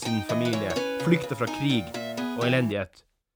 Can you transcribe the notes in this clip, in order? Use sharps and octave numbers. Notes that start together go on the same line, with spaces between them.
G#5
D#4 G5
E3 D#5
B4
E3 C#5
C#5
C#4 B4
C#3
C#3
D#4 G#5
A#2 G5
A#2 E5
B3 G#4
E3 G4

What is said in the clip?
sin familie, flykte fra krig og elendighet,